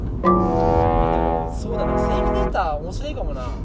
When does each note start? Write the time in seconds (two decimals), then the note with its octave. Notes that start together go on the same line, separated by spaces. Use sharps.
0.24 E2 F#3 F4 D6
1.59 B2 E3 G#3